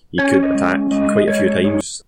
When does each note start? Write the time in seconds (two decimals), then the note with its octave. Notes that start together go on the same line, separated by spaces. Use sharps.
0.18 C#4 C#5
0.43 D#5
0.55 G#3
0.91 G#3 D#5
1.27 G#3 C#5
1.64 D#4 C#5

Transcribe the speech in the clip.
You could attack quite a few times.